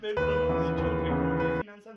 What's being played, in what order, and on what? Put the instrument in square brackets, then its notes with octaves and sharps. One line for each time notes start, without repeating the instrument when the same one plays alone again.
[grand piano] D#2 B4
C#3 E3 B3
D#2
C#3 E3 B3
B4